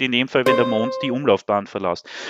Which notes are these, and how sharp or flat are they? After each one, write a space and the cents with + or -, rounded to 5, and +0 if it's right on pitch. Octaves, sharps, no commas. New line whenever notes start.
C5 +5